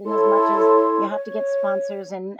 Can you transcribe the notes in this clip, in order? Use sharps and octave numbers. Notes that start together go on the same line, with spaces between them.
E4 A4 C#5 C6
C#5